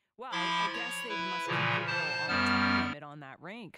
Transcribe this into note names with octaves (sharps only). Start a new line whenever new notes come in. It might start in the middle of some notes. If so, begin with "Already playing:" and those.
F3 E4 B5 C6 D6
C#5
E4 B4
A#2 C#3 E3 F3
C5 A5
F#2 G3 B3 F6